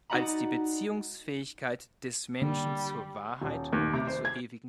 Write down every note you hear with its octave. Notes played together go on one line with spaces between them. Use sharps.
D#4 F#4 D5 F#5 A#5 B5
D3 G3 A#3
D#1
D#2
C3
C5
G#6